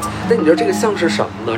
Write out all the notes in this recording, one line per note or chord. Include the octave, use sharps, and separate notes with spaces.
D6
F#3
D#4
F5
G#3
G#3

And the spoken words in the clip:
但你知道这个像是什么呢？